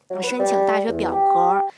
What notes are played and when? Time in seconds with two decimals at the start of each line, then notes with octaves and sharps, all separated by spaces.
0.10 F#3
0.24 B4
0.39 G3
0.88 E2
1.12 G4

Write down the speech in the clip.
申请大学表格。